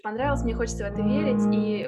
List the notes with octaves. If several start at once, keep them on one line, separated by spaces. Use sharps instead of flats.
A#1
A#2 D#3 G#3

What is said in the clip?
понравилось, мне хочется в это верить. И